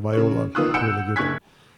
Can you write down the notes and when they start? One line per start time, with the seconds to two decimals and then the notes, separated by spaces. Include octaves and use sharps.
0.13 C#3 C#5
0.55 D#3 B3 F4 D#6 E6 F#6
0.74 F#5 E6 G6 C#7 D7 E7
1.16 F#1 D3 C#6 F#6 G#6 B6